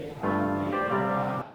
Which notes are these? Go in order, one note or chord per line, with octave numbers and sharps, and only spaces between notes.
G2 A3 F4
G4 C5 D5
C3 G3 C4 D5 F5